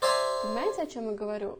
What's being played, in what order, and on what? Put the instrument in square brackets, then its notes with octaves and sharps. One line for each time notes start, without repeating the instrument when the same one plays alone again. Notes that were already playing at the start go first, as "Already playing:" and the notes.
[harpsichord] C5 D5 E5 G#5 A#5 C6